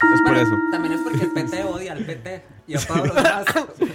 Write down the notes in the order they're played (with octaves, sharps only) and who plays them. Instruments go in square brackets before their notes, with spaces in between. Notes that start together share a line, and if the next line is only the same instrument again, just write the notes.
[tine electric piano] D#4 E4 A#5 F6 A#6